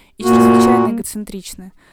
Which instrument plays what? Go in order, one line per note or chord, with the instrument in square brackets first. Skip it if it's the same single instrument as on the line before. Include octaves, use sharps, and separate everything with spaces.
[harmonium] A#2 F#4 [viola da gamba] A#3